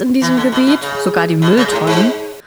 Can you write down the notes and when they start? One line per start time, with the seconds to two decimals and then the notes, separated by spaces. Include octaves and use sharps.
0.22 E3
0.37 D3
0.52 B2
0.67 B2
0.82 C#3
1.42 B2
1.57 C#3
1.72 A2
1.87 G#2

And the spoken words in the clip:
in diesem Gebiet, sogar die Mülltonnen,